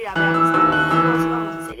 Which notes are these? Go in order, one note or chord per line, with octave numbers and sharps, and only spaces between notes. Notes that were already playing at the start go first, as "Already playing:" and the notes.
E3 F#6
E6
D#2 E6
F#6
E3 E6